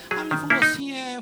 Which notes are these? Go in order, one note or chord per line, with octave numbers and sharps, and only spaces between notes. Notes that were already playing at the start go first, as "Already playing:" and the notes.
F#3 G#4
D#3
A#3 E4
D#4